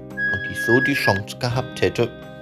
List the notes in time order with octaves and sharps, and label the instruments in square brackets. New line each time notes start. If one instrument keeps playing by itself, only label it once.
[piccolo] G#6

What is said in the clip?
und ich so die Chance gehabt hätte,